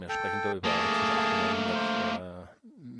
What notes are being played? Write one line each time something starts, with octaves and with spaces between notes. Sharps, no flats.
A4 G5
A3 A#3 G#4 A5
C5